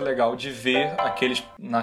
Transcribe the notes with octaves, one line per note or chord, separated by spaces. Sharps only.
C5
B4 D5 G5
D5 F5 G5 B5 C6 E6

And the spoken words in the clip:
legal de ver aqueles na